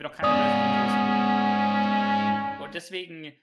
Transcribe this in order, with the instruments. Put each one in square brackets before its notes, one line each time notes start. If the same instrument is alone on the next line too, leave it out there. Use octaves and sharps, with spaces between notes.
[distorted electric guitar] G#2 F5 [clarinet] B3 [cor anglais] C#4 [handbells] D5 D#6